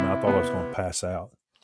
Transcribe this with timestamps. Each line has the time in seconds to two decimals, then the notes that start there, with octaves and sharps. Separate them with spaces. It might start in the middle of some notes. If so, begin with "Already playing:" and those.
Already playing: C3 E4
0.27 B3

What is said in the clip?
Man, I thought I was going to pass out.